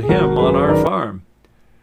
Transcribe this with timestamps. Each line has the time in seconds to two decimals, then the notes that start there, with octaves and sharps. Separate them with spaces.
0.03 G#4
0.09 G#1 F#4 A#4
0.39 F#2 G#4 B4
0.69 D#3 A#4 D5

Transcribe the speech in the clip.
him on our farm.